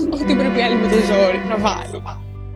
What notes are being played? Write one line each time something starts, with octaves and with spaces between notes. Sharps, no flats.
G3 A#3 F4 F#4 B4